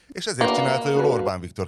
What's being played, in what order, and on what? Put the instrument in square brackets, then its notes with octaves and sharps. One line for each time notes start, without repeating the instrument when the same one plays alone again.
[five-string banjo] A#3 [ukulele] D4 F#4 B4
[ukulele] D4 F#4 B4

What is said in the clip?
És ezért csinálta jól Orbán Viktor.